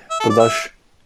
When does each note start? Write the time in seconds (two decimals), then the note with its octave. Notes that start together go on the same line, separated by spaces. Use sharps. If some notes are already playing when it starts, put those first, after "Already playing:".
0.10 E5
0.20 A4
0.30 D5
0.40 E5